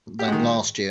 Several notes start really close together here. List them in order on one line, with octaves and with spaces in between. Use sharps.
G4 F#4 G#3 D#3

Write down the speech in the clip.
than last year,